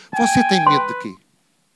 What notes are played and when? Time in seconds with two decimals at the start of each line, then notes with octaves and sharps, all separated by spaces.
0.14 G5 G#5
0.67 B4 C6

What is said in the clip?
Você tem medo de quê?